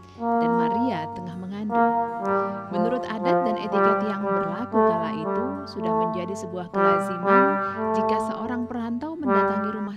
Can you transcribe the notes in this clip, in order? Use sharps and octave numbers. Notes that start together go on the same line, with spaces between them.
A#3
A#3
G3
F3
F3
G3
G3
A3
G3
A3
G3
G3
A3
G3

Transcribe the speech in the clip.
Dan Maria tengah mengandung. Menurut adat dan etiket yang berlaku kala itu, sudah menjadi sebuah kelaziman jika seorang perantau mendatangi rumah